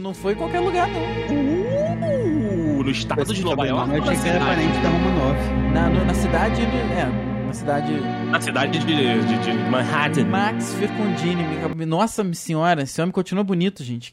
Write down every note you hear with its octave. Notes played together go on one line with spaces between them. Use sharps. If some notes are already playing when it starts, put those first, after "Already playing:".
A#1 A2 E3 G#4 A#4
C2 B2 G#3 C4 F#4 G#4
F4 G4
A#2 F#3 A#3 D4 F#4
F#4
F4 G4
F2 C3 D#3 G3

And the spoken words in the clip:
Não foi em qualquer lugar, não. Uh, no estado de Nova York. Eu achei que era parente da Roma 9. Na, no, na cidade. No, é, na cidade. Na cidade de, de, de Manhattan. Max Fercondini. Nossa senhora, esse homem continua bonito, gente.